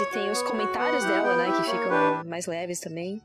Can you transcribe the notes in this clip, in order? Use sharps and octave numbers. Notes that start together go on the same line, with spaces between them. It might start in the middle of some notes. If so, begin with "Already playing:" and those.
Already playing: C#5
F#4
B3
F#4
B3 F#5
E4 G4
B3 G5
E4 G4 E5
A#3 C#5
D4 G4 B4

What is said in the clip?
e tem os comentários dela, né, que ficam mais leves também.